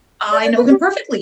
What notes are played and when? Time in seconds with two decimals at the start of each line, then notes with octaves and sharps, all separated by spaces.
0.32 D5
0.44 D5
0.57 B4
0.70 G4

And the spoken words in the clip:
I know him perfectly.